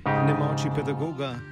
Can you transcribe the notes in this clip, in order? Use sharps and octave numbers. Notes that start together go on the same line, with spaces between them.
G#2 C#3 D#4 G4